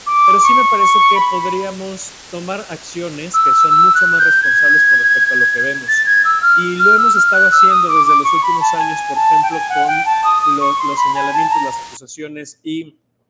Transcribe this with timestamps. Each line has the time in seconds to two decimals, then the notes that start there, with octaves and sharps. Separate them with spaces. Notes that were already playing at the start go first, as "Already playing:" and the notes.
0.07 D6
0.43 C#6
0.79 C#6
1.15 B5
3.34 E6
3.70 E6
3.95 F#6
4.19 G6
4.43 G#6
5.88 A6
6.06 G#6
6.25 E6
6.42 F6
6.79 F6
6.97 E6
7.15 F6
7.33 F#6
7.52 E6
7.70 D#6
7.88 D6
8.06 D6
8.24 C#6
8.43 B5
8.61 A5
8.78 G#5
9.15 A5
9.43 G5
9.51 G#5
9.70 F#5
9.87 G5
10.06 A5
10.24 D#6
10.43 D#6
10.60 C#6
10.79 C6
10.96 B5
11.15 G#5
11.33 A5
11.51 A#5